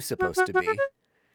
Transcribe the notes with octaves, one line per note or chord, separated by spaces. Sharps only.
F#4
F#4
F#4
A4
C#5